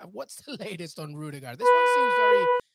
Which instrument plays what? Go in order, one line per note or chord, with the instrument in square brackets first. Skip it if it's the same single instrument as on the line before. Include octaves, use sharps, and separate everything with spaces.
[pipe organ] B4